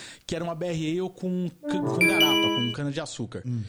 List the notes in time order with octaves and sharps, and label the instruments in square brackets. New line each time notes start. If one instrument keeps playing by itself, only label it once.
[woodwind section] D4
A2 C3
[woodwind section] G#3 E4 [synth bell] D7
[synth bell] F#7